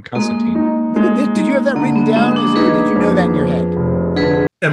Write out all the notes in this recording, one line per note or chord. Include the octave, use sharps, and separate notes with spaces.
G#3 A#3
D#4
G#3
D#4
D3 A#3
B3
G#3 B3
D4
D#4 G#4 B4
F2
F2
F1
D3 G#4 B4